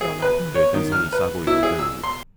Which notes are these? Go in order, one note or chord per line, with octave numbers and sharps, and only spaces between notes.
G#4
B4
C#5
D#3
F6
B4
E4
G#4
E6
C6